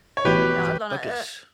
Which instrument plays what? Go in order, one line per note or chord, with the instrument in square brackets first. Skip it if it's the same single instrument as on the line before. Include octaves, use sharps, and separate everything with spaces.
[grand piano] C#5
[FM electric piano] B1 A2 E3 B3 F#4 [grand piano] G4 B4